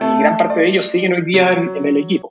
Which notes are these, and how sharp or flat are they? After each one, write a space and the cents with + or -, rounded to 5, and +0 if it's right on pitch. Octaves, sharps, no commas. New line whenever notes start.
A3 +5
D5 +35
F#3 +10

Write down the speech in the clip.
y gran parte de ellos siguen hoy día en, el equipo.